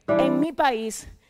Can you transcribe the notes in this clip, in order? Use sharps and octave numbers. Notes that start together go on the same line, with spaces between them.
E3 G3 D4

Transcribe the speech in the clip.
en mi país